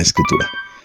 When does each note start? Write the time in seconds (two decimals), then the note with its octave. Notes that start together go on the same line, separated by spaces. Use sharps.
0.17 B5
0.25 D6
0.33 C#6
0.41 G6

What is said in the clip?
escritura.